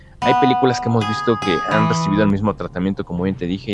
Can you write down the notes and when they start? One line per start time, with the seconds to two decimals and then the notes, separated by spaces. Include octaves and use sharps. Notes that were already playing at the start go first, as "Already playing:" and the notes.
0.22 B3
1.01 G#4
1.42 G#4
1.71 E3